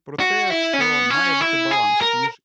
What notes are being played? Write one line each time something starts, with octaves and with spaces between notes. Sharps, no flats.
F#4
E4
C#4
B3
C#4
E4
G#4
A#4